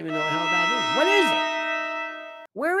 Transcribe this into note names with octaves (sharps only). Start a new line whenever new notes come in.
D#4 E5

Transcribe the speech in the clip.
even know what the hell that is. What is it? Where